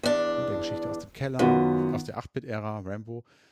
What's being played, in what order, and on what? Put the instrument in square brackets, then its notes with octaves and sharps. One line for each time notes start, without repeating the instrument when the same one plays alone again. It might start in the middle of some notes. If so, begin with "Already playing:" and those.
[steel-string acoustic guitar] E2 D4
[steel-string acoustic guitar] F#2 [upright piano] D#3 B3 F4